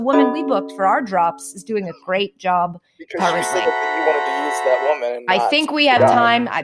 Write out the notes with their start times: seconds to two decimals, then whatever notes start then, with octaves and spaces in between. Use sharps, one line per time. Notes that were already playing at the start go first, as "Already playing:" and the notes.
0.13 C#4 F#4 A4 D#5 B5 D#6
3.18 F#4 A4 C5 E5 A#5 B5
5.97 A#2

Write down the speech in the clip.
woman we booked for our drops is doing a great job. because you said currently. that you wanted to use that woman. And I think we have guy. time. I,